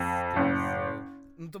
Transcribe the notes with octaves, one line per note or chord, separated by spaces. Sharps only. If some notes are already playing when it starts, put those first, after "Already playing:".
Already playing: F2
F#1